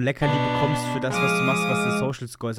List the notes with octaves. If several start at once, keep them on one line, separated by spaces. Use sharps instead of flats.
B2 B3 D4
F3 G#3 F5 D6 D#6 F6